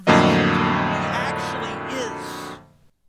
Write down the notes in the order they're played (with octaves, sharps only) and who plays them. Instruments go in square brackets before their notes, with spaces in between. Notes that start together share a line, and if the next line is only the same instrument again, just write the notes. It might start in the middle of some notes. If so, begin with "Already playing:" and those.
[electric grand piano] F2 A2 D3 F#3 A#3 D#5